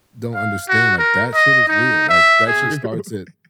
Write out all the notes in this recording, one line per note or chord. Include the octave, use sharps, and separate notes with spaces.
F5
F#4
A#4
D#5
D#4
E5
G#4